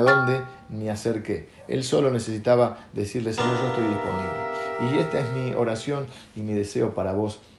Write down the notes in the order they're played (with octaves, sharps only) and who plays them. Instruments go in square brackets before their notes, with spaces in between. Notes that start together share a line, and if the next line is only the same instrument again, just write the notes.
[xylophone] G5 C#6 F6 A6
[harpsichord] B3 D4 F4 [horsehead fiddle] G4 E5 [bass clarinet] A#4 [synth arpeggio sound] F5 A#5